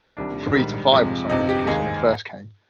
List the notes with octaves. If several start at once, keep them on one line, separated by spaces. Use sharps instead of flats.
C2 C3 D#3 G3 D4
A#1 G#2 D#3 G3
F2 C3 F3 G#3
G1 F2 C3 D#4
G4
D#2 D#3 G#3 G#4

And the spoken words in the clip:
Mm. three to five or something ridiculous when they first came.